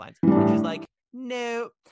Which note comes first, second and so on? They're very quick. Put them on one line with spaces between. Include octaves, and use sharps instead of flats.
E3 G3 D4 A2